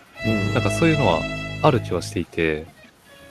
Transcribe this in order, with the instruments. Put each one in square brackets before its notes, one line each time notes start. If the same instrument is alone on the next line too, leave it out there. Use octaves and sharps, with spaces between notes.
[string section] G#1 E5